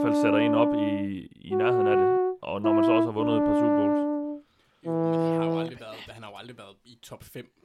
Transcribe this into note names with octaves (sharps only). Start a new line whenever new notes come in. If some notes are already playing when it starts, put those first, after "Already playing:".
Already playing: D4
F#4
E4
D4
E3